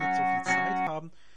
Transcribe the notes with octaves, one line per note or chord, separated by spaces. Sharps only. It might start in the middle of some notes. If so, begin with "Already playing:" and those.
Already playing: F#3 C#4 F#4
F#3 C#4 F#4